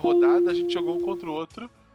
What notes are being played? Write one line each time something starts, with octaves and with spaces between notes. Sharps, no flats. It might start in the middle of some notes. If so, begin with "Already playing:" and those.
F4